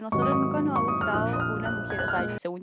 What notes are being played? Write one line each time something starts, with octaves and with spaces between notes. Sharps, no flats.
G#2 D#3 F#3 C4 C#6
D#6
C#6
C#6
D#6
F6
A#1 A#2 F3 F#6
D#6
F6
F#6
G#6
F#6
F6
A#2 G#3 F#6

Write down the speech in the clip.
nosotros nunca nos ha gustado una mujer, o sea, según